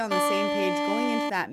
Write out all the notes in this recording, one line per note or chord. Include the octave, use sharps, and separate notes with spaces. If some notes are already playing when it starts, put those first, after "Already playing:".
D4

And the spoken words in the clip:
on the same page going into that